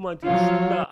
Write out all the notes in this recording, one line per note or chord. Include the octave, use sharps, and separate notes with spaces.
F3 F#3 F4 C#5 F5